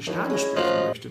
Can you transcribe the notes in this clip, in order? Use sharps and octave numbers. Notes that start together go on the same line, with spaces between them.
D#2 F3 F#3 E4
C#4 G#4 D#5
F3 A3 F#4 D#5